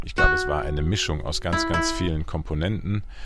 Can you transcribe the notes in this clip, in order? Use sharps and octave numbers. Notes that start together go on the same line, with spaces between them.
F#4
E4
E4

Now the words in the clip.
Ich glaube, es war eine Mischung aus ganz, ganz vielen Komponenten.